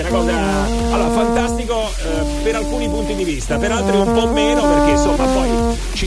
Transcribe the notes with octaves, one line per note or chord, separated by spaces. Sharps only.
A#3
G3
A#3
D4
A#3
G3
A#3
D4
D4
C4
A#3